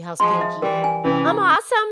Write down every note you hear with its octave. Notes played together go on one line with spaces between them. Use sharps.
F3 G#3 C6
E5
E3 G3 A#4
G#5
C3 E3 C#4
E4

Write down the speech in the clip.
How's Pinky? I'm awesome.